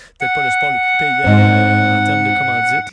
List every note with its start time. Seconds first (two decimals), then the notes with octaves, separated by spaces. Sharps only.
0.21 F#5
1.24 G#2 C4